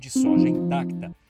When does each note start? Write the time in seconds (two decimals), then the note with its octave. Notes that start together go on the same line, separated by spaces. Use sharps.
0.15 C4
0.26 D#4
0.36 F3